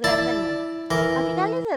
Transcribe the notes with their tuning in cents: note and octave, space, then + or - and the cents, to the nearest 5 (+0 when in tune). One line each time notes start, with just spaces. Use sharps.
E4 +0 D5 +0 A5 +0
E3 +0 A#4 +0